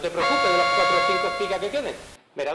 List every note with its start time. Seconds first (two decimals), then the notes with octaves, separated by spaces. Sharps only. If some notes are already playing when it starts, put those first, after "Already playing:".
0.20 C#5 F5